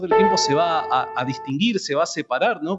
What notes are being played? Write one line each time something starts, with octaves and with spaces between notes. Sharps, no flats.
A4